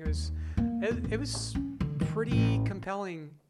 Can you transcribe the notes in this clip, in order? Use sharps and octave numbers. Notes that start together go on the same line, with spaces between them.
D#2
A#3
E2
A1
C#4
D3
D#3
A1